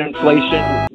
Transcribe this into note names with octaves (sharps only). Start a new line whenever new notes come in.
C4 E4 B4
G#1 G3 E5 G#5